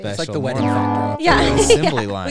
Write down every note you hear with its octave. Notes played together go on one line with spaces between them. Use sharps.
G#2 B3 D4
D2 G2 C#4 G#4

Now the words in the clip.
special. It's like the more- wedding factory. Yeah. like an assembly line.